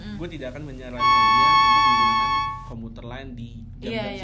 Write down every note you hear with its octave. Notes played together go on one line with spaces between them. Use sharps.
A5 C#6